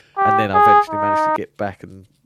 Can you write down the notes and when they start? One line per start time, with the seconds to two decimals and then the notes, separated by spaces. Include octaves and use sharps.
0.18 G4
0.54 G#4
0.90 D#4